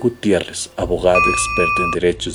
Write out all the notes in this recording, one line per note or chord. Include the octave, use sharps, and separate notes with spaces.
D6 D#7